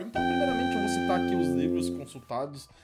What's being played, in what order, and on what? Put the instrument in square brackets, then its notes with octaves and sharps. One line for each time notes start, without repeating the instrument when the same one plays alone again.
[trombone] F2 [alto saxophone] G5